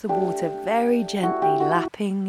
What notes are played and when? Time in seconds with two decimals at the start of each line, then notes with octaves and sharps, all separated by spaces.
0.09 A3 D4 G4
1.23 A3 E4 F#4
1.42 G4
1.60 F#4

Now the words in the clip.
the water very gently lapping